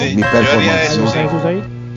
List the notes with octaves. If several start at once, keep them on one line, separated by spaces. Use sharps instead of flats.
C#5 F5 C6 E6 G6 G#6 A#6 E7
D3 F#3 C#4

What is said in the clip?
Mi performance. Eso, ahí?